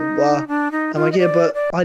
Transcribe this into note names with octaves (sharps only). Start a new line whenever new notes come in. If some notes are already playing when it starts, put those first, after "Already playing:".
Already playing: D#4
D4
D#4
F4
D#5
D5
D5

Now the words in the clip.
blah, blah. I'm like, yeah, but I